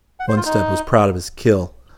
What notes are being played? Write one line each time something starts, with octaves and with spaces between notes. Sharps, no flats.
F#5
C5
F4
D#4